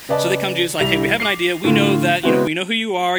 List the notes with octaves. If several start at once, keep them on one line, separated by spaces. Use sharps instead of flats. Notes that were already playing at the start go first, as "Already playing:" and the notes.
C#3 B4 D5 D#5 A5
C2 G3 E4 A#6 F7
D6 C7
A2 D3 F4
C#3 G#3 B3 C4 E4 F#4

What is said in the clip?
So they come to us like, hey, we have an idea. We know that, you know, we know who you are.